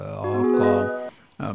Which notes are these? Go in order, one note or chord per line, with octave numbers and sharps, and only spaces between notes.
F#4
B3
G#4
B4
D#5